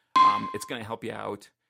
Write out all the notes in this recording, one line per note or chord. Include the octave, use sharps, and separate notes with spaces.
C6